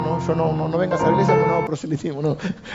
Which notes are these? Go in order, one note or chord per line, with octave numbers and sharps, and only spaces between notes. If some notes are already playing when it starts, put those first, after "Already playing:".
Already playing: F2 C3 F3 A#4
D#2 D#3
C5
C#2 C#3 F3 A#4
A4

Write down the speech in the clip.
no, yo no, no, no vengas a la iglesia pues no hago proselitismo, no.